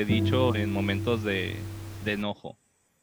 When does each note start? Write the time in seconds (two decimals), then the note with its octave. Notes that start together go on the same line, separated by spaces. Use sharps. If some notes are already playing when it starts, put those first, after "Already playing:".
0.09 G2 E4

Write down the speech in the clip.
he dicho en momentos de, de enojo.